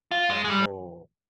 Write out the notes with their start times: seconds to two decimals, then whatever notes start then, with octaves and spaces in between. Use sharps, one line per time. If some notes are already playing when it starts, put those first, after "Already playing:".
0.11 F4
0.30 G#3
0.44 G#3
0.49 G3